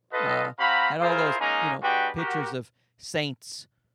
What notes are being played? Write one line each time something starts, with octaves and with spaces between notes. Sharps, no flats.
F4 A4 B4 D#5
C4 F#4 F5 A#5 B5
E4 F4 G#4 A#4 C5
G#3 A#3 C#4 D#4 G#5 A#5
G#3 D4 F#4 G4 B4 G5
F#4 G4 A#4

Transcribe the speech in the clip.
Uh, had all those, you know, pictures of saints